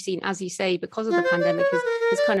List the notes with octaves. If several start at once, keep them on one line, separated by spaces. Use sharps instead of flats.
F4
C5
D5
C#5
B4
A#4
A#4
D5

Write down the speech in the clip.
scene, as you say, because of the pandemic, has has kind